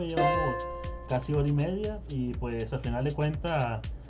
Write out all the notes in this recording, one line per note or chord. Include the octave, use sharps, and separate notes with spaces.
F4 C5